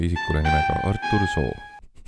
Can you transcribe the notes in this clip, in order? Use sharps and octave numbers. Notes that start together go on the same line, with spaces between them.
A5
G5
G#5